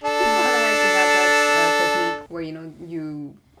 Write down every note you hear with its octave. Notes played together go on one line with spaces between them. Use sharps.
D4 A4